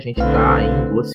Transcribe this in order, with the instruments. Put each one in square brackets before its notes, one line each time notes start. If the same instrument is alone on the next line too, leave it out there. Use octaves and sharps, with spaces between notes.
[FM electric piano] B1 F5 [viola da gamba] D3 C4 [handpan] A3 E4 B4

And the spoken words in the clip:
gente tá em duas